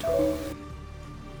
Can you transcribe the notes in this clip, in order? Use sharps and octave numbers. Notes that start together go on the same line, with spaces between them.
E5
B4
C#5
D#4